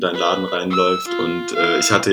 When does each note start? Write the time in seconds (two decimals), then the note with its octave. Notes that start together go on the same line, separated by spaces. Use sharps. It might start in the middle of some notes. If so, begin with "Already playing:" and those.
0.13 B4
0.71 E6
1.08 F4
1.55 E4 F5